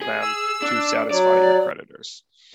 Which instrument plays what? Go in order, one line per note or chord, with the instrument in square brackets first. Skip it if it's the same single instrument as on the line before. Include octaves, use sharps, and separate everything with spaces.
[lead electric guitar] G#4
[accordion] E6
[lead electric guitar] D4
[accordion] F#3 [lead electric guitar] D5